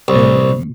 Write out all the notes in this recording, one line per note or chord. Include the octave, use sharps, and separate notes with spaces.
C2